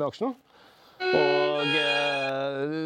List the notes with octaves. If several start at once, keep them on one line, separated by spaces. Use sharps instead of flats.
F#4
A#4 G#5